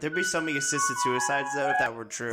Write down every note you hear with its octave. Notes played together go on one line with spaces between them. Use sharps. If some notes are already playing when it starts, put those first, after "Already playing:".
F#6
F#6
C#6
B5
B5
G#5
F#5
G#5